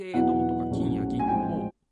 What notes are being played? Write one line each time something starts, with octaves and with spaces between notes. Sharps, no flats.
E2 B2 F#3 B3 E4 F#5
A#1 A2 F#3 A3 C#4
G#5
A2 F3 G#3 C4 G5